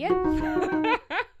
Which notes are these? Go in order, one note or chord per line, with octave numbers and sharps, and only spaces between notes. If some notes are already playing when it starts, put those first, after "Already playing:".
F#4
D#4
D#4
F#4
D#4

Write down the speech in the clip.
Je?